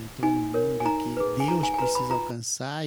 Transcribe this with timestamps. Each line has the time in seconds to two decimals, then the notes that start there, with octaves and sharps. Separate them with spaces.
0.23 D#4 G#5
0.54 A#4 C#5
0.80 G#5
0.85 D#4 A#5
1.17 G#4 B4
1.40 G#5
1.48 D#4 A#5
1.63 G#5
1.74 G#5
1.78 F#4 B4 A#5
1.95 B5
2.10 F4 A#5